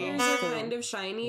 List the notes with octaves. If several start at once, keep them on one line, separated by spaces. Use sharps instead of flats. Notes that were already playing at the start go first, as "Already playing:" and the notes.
B3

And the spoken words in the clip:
shaders are for- kind of shiny.